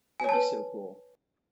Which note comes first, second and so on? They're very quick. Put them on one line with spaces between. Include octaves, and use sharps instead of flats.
G#5 C#5 A5 B4